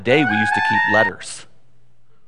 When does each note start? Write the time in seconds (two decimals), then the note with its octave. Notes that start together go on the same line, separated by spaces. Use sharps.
0.10 F#5
0.31 G#5
0.52 A5
0.74 A#5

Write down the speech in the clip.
day, we used to keep letters.